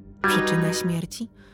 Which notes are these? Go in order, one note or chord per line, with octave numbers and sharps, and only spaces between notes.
G3 D#4 F#4 B4 G#6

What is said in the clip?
Przyczyna śmierci?